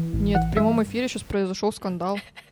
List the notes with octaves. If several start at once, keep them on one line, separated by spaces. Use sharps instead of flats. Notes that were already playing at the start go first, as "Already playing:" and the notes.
Already playing: E3
A1
E3 F#5
G2 E5